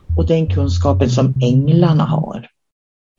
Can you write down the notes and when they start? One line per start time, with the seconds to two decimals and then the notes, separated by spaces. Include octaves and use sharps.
0.09 E2
0.48 F#2
0.67 F2
0.87 F#2
1.07 B2
1.22 C3
1.36 C3
1.50 C#3
1.65 C#3
1.79 D3
1.94 D#3
2.09 D#3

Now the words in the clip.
och den kunskapen som änglarna har.